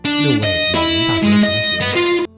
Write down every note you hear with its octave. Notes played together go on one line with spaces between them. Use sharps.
D4
D#5
E4
G#3
D#5
B3
F4